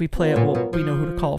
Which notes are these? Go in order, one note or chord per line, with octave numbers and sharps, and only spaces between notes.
B3 F4 A#4 C#5
A#2
B2
F3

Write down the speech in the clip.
we play it, well, we know who to call